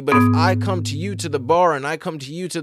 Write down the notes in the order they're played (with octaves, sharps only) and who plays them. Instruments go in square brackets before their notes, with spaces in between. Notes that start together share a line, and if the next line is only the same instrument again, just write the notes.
[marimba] G#2 B3 D#6 G#6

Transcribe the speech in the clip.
But if I come to you to the bar and I come to you to